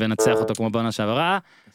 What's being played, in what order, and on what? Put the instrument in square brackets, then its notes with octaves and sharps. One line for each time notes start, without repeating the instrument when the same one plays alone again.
[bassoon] A2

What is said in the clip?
ואנצח אותו כמו בעונה שעברה?